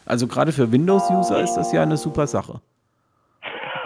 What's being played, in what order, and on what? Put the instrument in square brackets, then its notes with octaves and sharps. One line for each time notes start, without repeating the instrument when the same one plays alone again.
[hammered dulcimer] A#2 F3 G3 [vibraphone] F5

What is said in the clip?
Also gerade für Windows-User ist das ja eine super Sache.